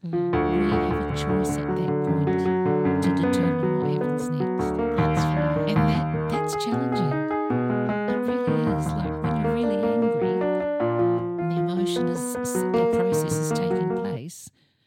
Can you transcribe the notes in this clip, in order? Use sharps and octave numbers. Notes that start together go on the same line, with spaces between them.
F3
D2
F3
D2
D2
D3
D2
D3
F#3
D3
F#2
F#3
F#3
D3
F#2
F#2
B3
B3
F#3
D3
B3
B3
F#3
D2
A#3
D#2
D#2
D4
D#3
D#2
D#2
D#3
G#4
G#4
B2
G#4
D#4
G#4
B2
G#3
G#3
B3
B3
D#3
D#2
D#2
D#3
D#2
A#3
D4
A#3
A#3
F#3
D4
D4
A#2
F3
F3
F4
F3
F3
B3
B3
B3
F#3
A#3
A#3
D#3
D#3
A#3
F#3
A#3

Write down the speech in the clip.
Mm. We have a choice at that point to determine what happens next. That's right. And that that's challenging. It really is. Like when you're really angry and the emotion is that process is taking place,